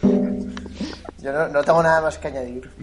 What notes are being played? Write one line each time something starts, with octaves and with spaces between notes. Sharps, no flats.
G3 G#3 B3